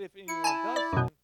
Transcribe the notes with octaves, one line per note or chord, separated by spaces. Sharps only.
E4 C#7
G#5 A5
D5
F#2 B2